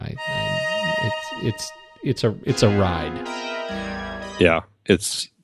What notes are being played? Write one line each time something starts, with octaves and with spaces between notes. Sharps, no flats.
D#5 A#5
B3 C4 F4 G#4
A#4 D#5 E5 G5 A#5 B5
A1 E2 G3 G#6
D#5 B5